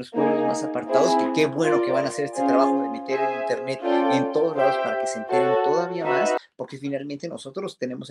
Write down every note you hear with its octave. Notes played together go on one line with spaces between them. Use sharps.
A#3 D#4 G#4
C4 E4 G#4
F4 A#4 D5
C#4 F4 G#4 C5
G#4 C5 E5 G#5
C#4 F4 A4 D5 G5
G4 C5 E5 G5
F#4 A4 C#5
D#4 F#4 B4 E5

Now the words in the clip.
los pueblos más apartados, que qué bueno que van a hacer este trabajo de meter el Internet en todos lados para que se enteren todavía más, porque finalmente nosotros tenemos